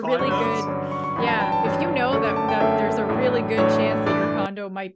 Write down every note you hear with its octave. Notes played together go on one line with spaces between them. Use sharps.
G2 D3 F#3 C#4 C#6
B5
D6
G2 D3 F#3 C#4
C#6
C#6
A1 G2 F#3 C#4 B5
A5
G5
A5
A1 G2 F#3 C#4 A5
F#2 D3 A3 C#4 C#6
D6
A5
G5
F#2 D3 A3 C#4 E5
A1 A2 F#3 A3 D4
A1 A2 F#3 A3 D4 C#5
G2 E3 A3 D4 D5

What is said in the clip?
couple really good, yeah, if you know that that there's a really good chance that your condo might